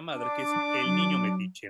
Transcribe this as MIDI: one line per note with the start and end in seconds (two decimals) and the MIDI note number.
0.11 1.33 62
0.11 1.41 86
0.85 1.45 54